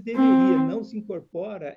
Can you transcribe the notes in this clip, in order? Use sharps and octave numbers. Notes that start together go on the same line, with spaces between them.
C4